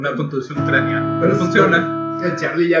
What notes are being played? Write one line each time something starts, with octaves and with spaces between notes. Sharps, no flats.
A2 D3 C#4 E4